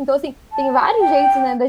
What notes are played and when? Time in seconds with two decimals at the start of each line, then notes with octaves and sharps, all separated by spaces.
0.52 A5
1.00 G5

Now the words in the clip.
Então, assim, tem vários jeitos, né, da